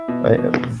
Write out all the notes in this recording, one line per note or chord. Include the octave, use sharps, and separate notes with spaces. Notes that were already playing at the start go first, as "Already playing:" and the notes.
Already playing: E4
B2
B2